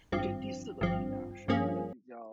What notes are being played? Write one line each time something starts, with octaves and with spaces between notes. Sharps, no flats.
G#1 G2 F3 C4
G#1 G2 F3 C4
G2 F3 A#3 C#4 G#4